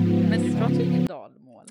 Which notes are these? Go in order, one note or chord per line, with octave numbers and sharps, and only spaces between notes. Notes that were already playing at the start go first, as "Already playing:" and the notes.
Already playing: G#2 F3 B3
C#3 F3 B3